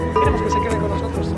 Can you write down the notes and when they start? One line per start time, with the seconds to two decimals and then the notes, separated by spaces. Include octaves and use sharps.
0.16 A4 B5
0.52 B5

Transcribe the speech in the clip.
Queremos que se quede con nosotros.